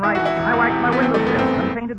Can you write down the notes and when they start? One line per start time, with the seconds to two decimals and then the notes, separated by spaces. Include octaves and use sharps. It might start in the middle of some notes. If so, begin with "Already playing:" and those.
0.03 E1 E4
0.15 E3 F#4
0.25 E4
0.37 E1
0.53 E1
0.70 C3
0.85 E2
0.92 B3
1.02 E3 C4
1.14 A3
1.19 F#1
1.27 B3
1.35 F#1 C4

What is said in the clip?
writes, I wax my windowsills and painted